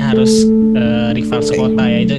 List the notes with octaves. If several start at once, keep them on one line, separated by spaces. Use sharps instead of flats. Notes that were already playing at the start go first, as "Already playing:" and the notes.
Already playing: A3
A4
A3
D4
D4
D4
A4
A3
F#3